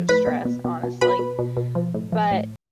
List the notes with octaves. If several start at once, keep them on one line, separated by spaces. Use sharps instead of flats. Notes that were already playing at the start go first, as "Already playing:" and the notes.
Already playing: F3
A2 B4 B5
B2
B2
B2
B2
B2 B4 B5
B2
B2
B2
F3
A2
F3
A2